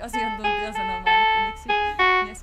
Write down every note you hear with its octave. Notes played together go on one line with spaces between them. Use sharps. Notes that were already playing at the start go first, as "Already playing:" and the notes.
A4
G#4
A4
A4
G#4
F#4